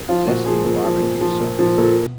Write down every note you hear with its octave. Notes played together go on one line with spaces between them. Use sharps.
F3 F4
A#2 F#4
F3 G#4
A#2
F3
A#2
F3
A#2
F3
A#2 A4